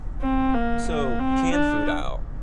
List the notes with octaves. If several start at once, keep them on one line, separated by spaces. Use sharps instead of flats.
C4
A#3
A#3
C4
D4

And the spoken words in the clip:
so canned food aisle